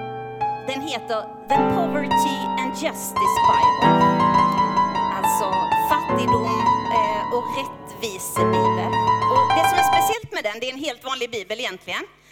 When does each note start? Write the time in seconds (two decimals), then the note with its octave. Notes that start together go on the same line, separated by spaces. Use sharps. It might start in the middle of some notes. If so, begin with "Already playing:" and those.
Already playing: B2 A3 G5
0.41 G#5
1.50 G#5
1.54 D3 G3 C4 A5
2.11 A#5
3.16 C6
3.25 B5
3.36 A#5
3.44 B5
3.53 A#5
3.63 B5
3.82 E3 G3 B3 A#5
4.01 B5
4.20 C6
4.34 B5
4.38 C6
4.58 B5
4.77 B5
4.95 A#5
5.24 A5
5.52 A#5
5.72 A5
5.90 B5
6.09 A2 F#3 B3 C6
6.28 B5
6.47 C6
6.60 A#5
6.66 B5
6.85 A#5
6.95 B5
7.03 A#5
8.36 A2 F#3 A3 C6
8.53 A#5
8.65 B5
8.93 A#5
9.07 B5
9.22 C6
9.36 B5
9.50 G5
9.64 G5
9.78 G5
9.93 G5